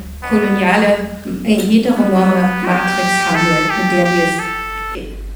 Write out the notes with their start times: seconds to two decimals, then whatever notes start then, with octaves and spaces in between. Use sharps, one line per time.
0.23 B3
1.96 B3
2.66 G4
3.35 A4
3.70 G4
4.04 G4
4.39 A4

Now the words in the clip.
koloniale, äh, heteronome Matrix handelt, mit der wir es äh,